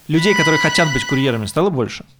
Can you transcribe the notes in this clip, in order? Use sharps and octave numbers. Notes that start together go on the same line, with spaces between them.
B5 F#6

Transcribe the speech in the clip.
Людей, которые хотят быть курьерами, стало больше?